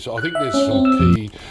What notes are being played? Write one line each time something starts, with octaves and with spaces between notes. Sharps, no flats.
F#6
E5
C#4
C4
E6
F2